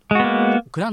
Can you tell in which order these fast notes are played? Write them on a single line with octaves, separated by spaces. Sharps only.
G#3 F#4 B3 A#3